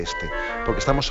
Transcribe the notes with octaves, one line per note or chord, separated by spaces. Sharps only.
D2 C5 B5
D4 F4 A4 C5 C#5
A#3
C2 D#3 C5
A#3 B3 C#4 G#4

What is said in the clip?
este, porque estamos